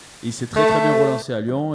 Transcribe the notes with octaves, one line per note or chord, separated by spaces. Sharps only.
A3